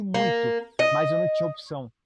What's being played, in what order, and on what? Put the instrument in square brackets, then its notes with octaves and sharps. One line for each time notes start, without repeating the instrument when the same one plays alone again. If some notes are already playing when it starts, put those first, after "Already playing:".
[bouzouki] A#3
D#5